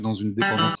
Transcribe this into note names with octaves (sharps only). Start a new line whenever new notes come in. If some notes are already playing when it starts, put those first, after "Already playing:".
G3
E3